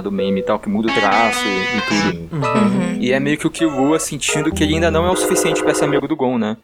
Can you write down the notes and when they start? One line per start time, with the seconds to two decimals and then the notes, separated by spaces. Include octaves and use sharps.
0.18 B4
0.89 C#4
1.12 B3
1.34 B3
1.79 C5
1.90 E3
2.42 A4 D5 D#5 B5 D#6 E6
2.75 G#3 B3
3.59 C#5 E5
4.28 G#4 A#4 D#5 F5
4.52 E2 G3
5.12 D#4 F#4 G#4 B4 C5 F5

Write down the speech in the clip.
Do meme e tal, que muda o traço e tudo. Sim. Uhum. E é meio que o Killua sentindo que ele ainda não é o suficiente pra ser amigo do Gon, né?